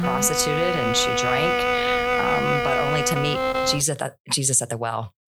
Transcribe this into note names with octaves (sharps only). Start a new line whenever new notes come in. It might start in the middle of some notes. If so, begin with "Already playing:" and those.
B3
B3
C4
C4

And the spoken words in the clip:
prostituted and she drank, um, but only to meet Jesus at Jesus at the well.